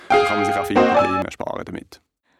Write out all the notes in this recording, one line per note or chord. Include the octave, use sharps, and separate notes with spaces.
G#4 F5 G5
A#3 C4 F#4 C5 D#5
D5 G#5 E6